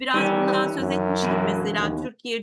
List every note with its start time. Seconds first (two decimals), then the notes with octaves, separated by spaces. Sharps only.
0.14 D#3 E3 G3 C#4
0.80 F#2
1.22 B2 E3 F#3
1.79 D#2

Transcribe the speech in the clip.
biraz bundan söz etmiştik. Mesela Türkiye